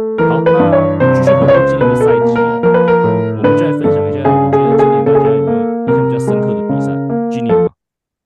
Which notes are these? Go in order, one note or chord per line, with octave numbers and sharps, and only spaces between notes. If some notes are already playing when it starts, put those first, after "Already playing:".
Already playing: A3
E3 A#4
B4
G2
C#5
C3 C5
C#5
C#2
C#5
C5
B2 B4
A4
A#4
A#3
A#4
F3 A#4
B4
A#4
A2
D3 B4
G2 A4
C#3 G#4
G#4
A#3
A4
G#4
C#3 A4
G#4
A4
A#3
C3 A#4
G#3
C#3
A#3
F3 A4